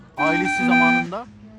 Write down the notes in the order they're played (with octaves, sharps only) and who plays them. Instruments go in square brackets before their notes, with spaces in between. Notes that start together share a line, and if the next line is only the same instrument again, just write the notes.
[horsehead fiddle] D4 [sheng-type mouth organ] G5
[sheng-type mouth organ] G5
[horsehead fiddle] B3
[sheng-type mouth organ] G5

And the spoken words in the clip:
ailesi zamanında